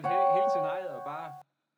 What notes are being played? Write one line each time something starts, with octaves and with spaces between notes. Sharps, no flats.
C#5 F#5 G5